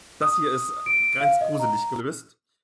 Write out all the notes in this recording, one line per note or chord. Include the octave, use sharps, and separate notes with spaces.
D#6
D7
F5
D#5
A#5